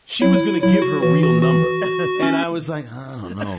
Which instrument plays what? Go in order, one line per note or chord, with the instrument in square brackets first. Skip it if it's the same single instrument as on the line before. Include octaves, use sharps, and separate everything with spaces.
[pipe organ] F#3 [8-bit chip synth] E4
[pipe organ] F#3 [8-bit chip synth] E4
[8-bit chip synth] F#4
[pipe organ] E3 [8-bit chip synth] F#4
[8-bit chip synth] F#4
F#4
C#4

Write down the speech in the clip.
She was going to give her real number, and I was like, I don't know,